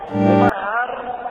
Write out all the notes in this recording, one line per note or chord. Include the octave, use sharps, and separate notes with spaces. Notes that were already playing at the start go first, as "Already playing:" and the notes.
A2 G3 D4 G4 A#4